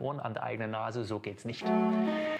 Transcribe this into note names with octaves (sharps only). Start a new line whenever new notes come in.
F#3 A3
D#4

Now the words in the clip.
Ohren, an der eigenen Nase. So geht's nicht.